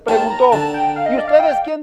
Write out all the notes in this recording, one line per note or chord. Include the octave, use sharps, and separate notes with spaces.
D#2 D#3 A5
A#5
D3 A5
G5
F5
D#5
D5
F5
G5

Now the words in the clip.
preguntó, ¿y ustedes quién